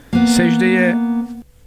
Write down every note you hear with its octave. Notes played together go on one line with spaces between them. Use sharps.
A#3 B3